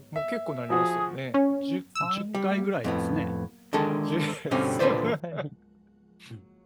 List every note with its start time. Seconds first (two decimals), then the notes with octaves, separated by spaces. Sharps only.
0.16 E5
0.70 F3 F#4 G#4 D#6
1.34 C#4
1.95 E6
2.35 G3
2.84 F2 A2 B3
3.73 D3 D#3 G#3 D4 A4 A#4
4.51 G2 B2 D3 G3 C4 C#4
4.79 D2 A#2 D3 B4 C5 D5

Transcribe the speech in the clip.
もう結構なりますよね。10, 三回？10回ぐらいですね。10そんなに。